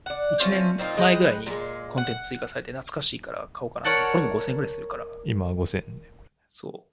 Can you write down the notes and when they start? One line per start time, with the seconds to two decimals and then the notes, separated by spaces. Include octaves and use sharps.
0.06 D5 F#5
0.40 A3 C4 C#4 F4
0.78 A#2 C4 D#4 F4
0.97 G#3 B4 D#5 G5
1.46 A#2 G#3
1.98 F#5
3.84 A#4 C#5 D5 F#5 A5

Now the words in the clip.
1年前ぐらいにコンテンツ追加されて懐かしいから買おうかなと。これも5000円ぐらいするから、今5000円ね。これそう。